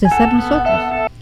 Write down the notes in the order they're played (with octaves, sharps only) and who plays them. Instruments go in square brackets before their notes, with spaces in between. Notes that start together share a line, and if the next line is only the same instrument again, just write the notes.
[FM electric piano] G#5
[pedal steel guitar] A4 [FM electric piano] F#5
[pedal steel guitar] B3
[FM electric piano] F#5
[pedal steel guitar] A4 [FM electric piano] E5
[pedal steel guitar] A4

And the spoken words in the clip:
de hacer nosotros?